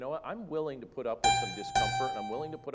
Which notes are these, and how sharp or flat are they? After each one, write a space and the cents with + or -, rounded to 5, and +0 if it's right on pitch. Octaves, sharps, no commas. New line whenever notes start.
G5 +15
G5 -10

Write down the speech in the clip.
know what, I'm willing to put up with some discomfort and I'm willing to put